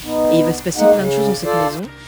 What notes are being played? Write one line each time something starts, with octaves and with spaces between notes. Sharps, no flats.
B3 D#4
G#3 A#3 D#4 F#5
C#3
F4 A4 D5